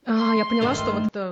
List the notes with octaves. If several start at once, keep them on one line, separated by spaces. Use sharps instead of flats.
C6
G2 D#3 A3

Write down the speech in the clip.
А, я поняла, что вот